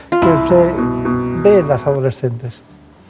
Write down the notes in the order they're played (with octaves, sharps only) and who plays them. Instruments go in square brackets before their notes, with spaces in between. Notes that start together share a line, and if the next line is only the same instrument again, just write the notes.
[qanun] F4
[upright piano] C2 [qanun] E4
[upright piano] C2
B2
B2